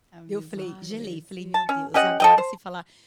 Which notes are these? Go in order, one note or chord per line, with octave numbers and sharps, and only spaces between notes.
A5
C#4
C#4 G4 D#5 F#5
A4 D#5 G5
C5